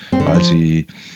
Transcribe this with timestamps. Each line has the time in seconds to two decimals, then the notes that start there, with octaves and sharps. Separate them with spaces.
0.12 C4
0.20 D3
0.27 C#4
0.34 F3